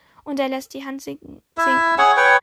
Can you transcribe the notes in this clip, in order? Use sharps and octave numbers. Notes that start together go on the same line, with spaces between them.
E4 E5
G#4 C#5 F#5 G#5
B4 C#5 G5 C#6